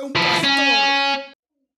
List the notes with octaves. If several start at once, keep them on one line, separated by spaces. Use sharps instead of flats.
F3 E4
C#4